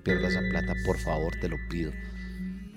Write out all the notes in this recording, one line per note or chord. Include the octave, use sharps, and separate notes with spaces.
A1 F#3 A6 B6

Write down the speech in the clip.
pierda esa plata. Por favor, te lo pido.